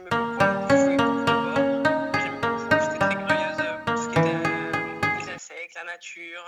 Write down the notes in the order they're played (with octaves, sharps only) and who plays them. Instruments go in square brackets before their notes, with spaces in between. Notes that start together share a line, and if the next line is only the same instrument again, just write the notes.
[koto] A#3
G3
C#4
A#3
A#3
C#4
D#4
G#4
A#3
D#4
G3
D#4
D#4
A#3
E3
G#4
G#4
G#4